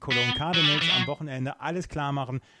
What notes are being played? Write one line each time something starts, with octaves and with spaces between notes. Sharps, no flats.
B3
F#3
G3
E3
F#3